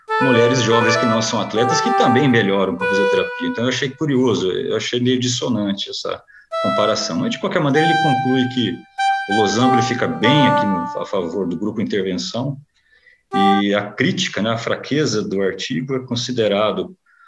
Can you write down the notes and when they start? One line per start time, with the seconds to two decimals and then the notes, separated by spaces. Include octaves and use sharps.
0.09 A4
0.20 B4
0.33 D5
0.71 A4
0.80 B4
0.87 D5
0.95 E5
1.56 G4
1.70 A4
1.84 G4
2.81 B4
6.52 E5
7.76 G5
8.99 G5
9.30 G5
9.61 G4
10.23 D4
13.33 G4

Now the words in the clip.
mulheres jovens que não são atletas que também melhoram com a fisioterapia. Então, eu achei curioso, eu achei meio dissonante essa comparação. Mas, de qualquer maneira, ele conclui que o losango ele fica bem aqui no, a favor do grupo intervenção, e a crítica, né, a fraqueza do artigo é considerado